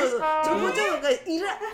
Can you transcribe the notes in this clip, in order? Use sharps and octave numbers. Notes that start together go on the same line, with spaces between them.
D#4